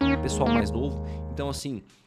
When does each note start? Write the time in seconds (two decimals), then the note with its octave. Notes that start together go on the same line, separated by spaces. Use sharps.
0.01 D#2 C#4
0.31 G#3
0.46 A#3
0.61 D#2